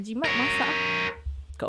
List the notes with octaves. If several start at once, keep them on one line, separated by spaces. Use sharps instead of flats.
A#4 C#5